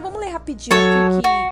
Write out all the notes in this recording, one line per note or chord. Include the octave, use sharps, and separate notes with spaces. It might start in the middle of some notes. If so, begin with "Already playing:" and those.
F#3 A4 C#5
F#4